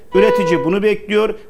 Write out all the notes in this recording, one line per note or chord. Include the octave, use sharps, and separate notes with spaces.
B4